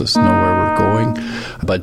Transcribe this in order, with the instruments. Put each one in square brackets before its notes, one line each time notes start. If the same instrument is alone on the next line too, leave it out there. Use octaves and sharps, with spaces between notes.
[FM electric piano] A#3 [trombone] D#4